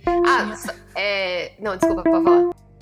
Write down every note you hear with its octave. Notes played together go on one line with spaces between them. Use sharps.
F4
E4
E4
F4